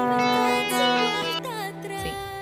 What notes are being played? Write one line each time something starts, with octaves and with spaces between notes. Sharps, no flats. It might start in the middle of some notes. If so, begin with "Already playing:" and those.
Already playing: B3
A4
G#4
B3 F#4
G#4
E4